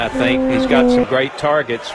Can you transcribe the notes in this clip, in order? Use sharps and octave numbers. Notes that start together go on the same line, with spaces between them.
C4
B3